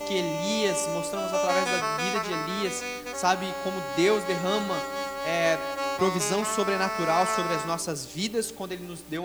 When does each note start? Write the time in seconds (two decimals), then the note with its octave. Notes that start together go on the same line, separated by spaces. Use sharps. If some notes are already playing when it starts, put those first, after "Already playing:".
Already playing: D4
1.15 E4
1.32 D4
1.48 C#4
1.65 B3
1.81 A3
1.98 B3
2.14 A3
2.23 G#3
2.31 A3
2.47 A3
2.64 B3
2.80 B3
3.05 B3
3.13 C#4
5.76 C#4
5.99 F#3
6.19 G#3
6.37 G#3
6.42 A3